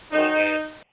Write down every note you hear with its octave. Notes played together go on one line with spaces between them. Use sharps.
F#2 D#3 F#3 D#4